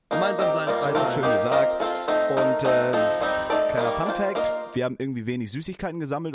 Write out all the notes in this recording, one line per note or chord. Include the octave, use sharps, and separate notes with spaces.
A#3 D#4 A#4
C4 G4 A#4 D#5
G3 A#3 F4 A4 D#5
A3 C4 F4 A#4
A#3 D#4 G4
C4 F4 A#4 D#5
C4 F4 A4
A3 C4 D#4
A3 D#4 A#4
A3 C4 D#4
F3 C4 D#4 A4
G3 C4 D#4
A3 D#4 A4 D5
D#3 G3 A#3
D4 F4 C5
A#3 F4 A#4 D#5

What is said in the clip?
Gemeinsam sein, frei so sein. schön gesagt. Und äh, kleiner Fun Fact, wir haben irgendwie wenig Süßigkeiten gesammelt.